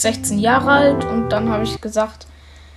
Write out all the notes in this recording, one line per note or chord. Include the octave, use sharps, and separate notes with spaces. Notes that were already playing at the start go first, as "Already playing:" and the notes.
G2 C4
E3
G2 B3 D4
C4 E4
E3 E4 G4
A4 C5
E2 G4 B4
B2
D2 E4 G4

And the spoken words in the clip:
16 Jahre alt? Und dann habe ich gesagt,